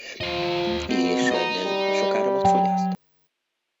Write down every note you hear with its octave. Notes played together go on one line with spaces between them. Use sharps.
F3 F4 D#5
B2 C4
D#5 A#5
G3
F#3 G5